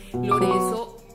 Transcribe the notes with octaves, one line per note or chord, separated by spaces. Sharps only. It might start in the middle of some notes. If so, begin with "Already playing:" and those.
B2
D6
F#3 B3
C#6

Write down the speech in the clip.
Lorenzo,